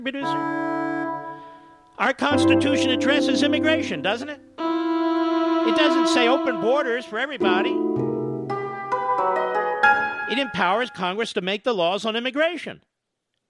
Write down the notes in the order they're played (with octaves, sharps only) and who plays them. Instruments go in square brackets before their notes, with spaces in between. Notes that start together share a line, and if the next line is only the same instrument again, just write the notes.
[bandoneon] D3 E4
[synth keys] G2 C4 D4 E4 C5
[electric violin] E4 F4
[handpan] A3 D#4 F#4 [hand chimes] F4 A4 B5
[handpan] C3 [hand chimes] G#4 A#4
[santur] G4
B4
F#3
D#5
G#4
[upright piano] G#5 F6 G#6